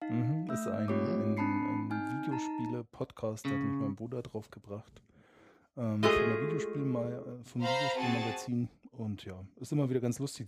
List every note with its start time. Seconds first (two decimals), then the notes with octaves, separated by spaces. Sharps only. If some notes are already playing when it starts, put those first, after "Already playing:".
0.02 D#4 F5
0.49 A3 E5 E6 G6
0.88 A3 C4 F4 G4 C#5 D6
1.37 C4 D4 A5 B5 C7 C#7
1.90 C4 D#4 G#5 F6 G6
2.31 D#4 A5 A#5
3.45 C#3
6.03 G#3 A3 F4 F#4 G#4
7.63 C5 F5 A#5 B5
7.98 C4 F#4 G#4 A5